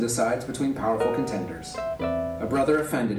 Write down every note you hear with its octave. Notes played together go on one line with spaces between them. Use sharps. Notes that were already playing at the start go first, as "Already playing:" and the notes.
A#4 D#5 F#5
C5 E5
E2 C4 B4 D5 E5